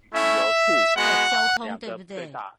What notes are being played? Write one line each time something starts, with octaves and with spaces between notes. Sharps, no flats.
A3 C#4 E4 E5
G#3 B3 F#4 F#5